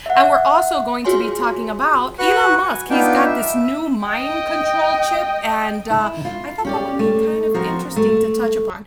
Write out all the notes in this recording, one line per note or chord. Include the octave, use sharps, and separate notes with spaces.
E5 F#5
F4 F#4 G#4 C#5 G#5 C6
F#4 B4 F#5 C#6 F#6
G#5
B3 D4 D#4 F4 G5
E5
D#5 G5
E4
F4
C#4 G4 D5
A3
F3 C4 F#4 A#4
A3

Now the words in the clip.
And we're also going to be talking about Elon Musk. He's got this new mind control chip, and uh, I thought that would be kind of interesting to touch upon.